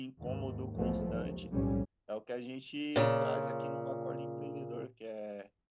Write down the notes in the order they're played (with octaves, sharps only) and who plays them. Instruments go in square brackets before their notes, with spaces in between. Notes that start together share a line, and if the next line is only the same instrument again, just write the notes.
[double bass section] D#2 G#2
B1 E2 F3 G#3 A3 B3
D#2
B1 F2 A2 G3 C#4
[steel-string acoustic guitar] A#2 C#3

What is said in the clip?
incômodo constante é o que a gente traz aqui no Acordo Empreendedor, que é,